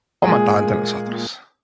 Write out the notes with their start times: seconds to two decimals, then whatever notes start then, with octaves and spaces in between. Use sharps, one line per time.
0.22 A#2 G#3 G#4
0.65 A#3
1.06 A#2